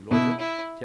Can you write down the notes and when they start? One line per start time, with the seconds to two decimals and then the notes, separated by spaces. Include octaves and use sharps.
0.11 B2 E4
0.39 E4